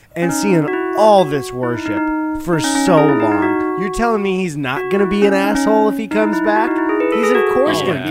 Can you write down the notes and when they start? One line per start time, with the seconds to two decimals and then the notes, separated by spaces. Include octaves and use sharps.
0.22 C#4
0.29 D#4
0.68 F#4
0.73 E4
1.18 F#4
1.63 E4
1.74 D#4
1.86 D#4
1.97 D#4
2.53 D#4
2.64 C#4
2.75 C#4
2.87 D#4
2.97 G#4
3.09 E4
3.20 D#4
3.31 D#4
3.42 F#4
4.77 F#4
4.99 E4
5.22 C#4
5.33 C#4
5.44 D#4
5.55 C#4
6.11 D#4
6.22 E4
6.33 E4
6.44 E4
6.56 F#4
6.67 D#4
6.78 E4
6.89 G#4
7.00 B4
7.12 A4
7.23 G#4
7.35 F#4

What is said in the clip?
and seeing all this worship for so long. You're telling me he's not gonna be an asshole if he comes back? He's of course Oh gonna my be.